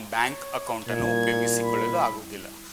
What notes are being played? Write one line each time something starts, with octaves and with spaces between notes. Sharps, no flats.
C#5
A#2 G#6
B5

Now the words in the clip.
ಬ್ಯಾಂಕ್ ಅಕೌಂಟನ್ನು ಉಪಯೋಗಿಸಿಕೊಳ್ಳಲು ಆಗುವುದಿಲ್ಲ.